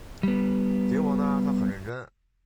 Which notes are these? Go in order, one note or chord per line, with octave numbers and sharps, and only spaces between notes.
G3 B3